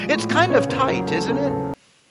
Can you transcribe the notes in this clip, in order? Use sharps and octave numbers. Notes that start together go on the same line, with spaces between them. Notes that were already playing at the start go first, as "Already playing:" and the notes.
Already playing: A#1 F3 G#3 D5
A2
A#1
C#3 B4 C#5
E2 A#4 C5
F#3 A#4
A3 A4
C#3 A#4
E2 A4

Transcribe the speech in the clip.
It's kind of tight, isn't it?